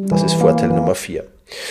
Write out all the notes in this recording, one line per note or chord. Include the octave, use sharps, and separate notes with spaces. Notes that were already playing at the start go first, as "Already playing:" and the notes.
Already playing: G3
E3
A#3
E3